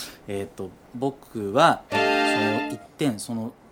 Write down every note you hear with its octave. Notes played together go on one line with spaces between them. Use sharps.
A3 D4 G4 D#5 F5 A5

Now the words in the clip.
えー、と僕はその一点その